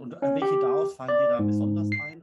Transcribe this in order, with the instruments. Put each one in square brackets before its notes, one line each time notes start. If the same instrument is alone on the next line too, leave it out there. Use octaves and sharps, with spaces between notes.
[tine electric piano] C#4
G4
D5
G#2
C7